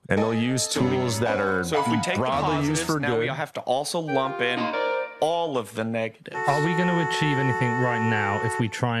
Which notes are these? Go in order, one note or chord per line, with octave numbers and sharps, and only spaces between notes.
A4 D#5 G#5
F#2 G3
C#4 B4 C5 F#5 G#5
D#5 F5 F#5 G#5 A5 B5
E2 E5
A#4 G5
F4 G4
D#4 D#5 F5 C6
A#4 C5 D5
F#4 A4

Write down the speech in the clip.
and they'll use we- tools that are so if we take the broadly positives, used for now good. we have to also lump in all of the negatives. Are we going to achieve anything right now if we try